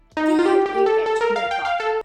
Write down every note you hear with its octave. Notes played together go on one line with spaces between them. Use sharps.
D#4
F4
G4
G4
A4
A4
A#4
F5
G5
F5
A4